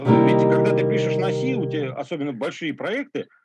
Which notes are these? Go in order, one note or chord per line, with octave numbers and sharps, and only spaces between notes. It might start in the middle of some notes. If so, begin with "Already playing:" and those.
C3 D#3 G3 A#3 D#4 E4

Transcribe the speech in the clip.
Ведь когда ты пишешь на C, у тебя, особенно большие проекты,